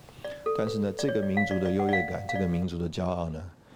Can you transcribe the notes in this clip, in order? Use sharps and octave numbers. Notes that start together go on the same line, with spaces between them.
D5
A4
B4
D5
C#5
D5
F5
D5
D5
F#5
D5
F5
F5
D5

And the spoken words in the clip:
但是呢，这个民族的优越感，这个民族的骄傲呢？